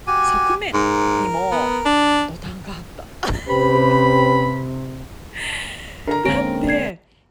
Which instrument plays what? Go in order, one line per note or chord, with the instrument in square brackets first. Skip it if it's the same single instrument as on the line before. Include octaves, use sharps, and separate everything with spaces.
[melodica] F#4 G4 G#5
[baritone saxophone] G#2 [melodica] A#4
[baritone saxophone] B3
D4
[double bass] C3 [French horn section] C#4 G4 C5 [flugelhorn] B4 [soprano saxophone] B5
[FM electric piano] D3 [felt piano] A#4 A#5
[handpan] D3 G#3 C4 [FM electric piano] A#3 C#4 [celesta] A#6 D7
[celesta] D5 G#6 C7